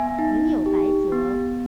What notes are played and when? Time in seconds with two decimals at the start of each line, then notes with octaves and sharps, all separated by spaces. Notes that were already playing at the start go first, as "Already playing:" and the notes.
Already playing: B3 E5 G#5
0.19 D#4
0.66 G4
1.12 B3